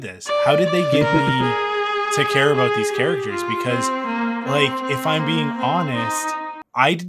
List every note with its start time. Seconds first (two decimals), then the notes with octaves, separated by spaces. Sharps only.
0.26 D5
0.65 D5
1.03 A#4
1.41 G#4
2.54 G#4
2.92 G4
3.30 F4
3.68 C4
4.06 A#3
4.44 C4
4.82 C4
5.19 A#3
5.57 C4
5.96 D#4